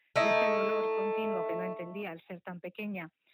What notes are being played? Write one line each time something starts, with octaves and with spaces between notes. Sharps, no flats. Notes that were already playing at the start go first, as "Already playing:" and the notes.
A3 D#4 E4